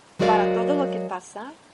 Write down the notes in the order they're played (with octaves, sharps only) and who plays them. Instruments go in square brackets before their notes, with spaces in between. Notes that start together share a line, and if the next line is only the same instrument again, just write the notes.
[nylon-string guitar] F#3 G#3 F#4 A#4 D5 F5